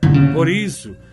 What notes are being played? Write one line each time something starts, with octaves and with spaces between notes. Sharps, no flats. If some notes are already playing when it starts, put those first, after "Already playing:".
D3
C#3